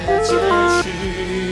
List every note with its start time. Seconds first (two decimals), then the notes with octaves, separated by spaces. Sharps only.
0.08 G4 F5
0.18 A4
0.29 F4 A#4
0.40 G4
0.51 F4 C6